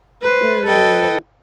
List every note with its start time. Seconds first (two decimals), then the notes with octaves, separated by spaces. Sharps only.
0.21 B4 C5
0.64 A4 B4 D#5 G5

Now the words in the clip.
Mm,